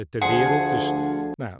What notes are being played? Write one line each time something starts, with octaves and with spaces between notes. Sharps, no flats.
D2 D3 F3 G#4 F#5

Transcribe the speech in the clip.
ter wereld. Dus nou,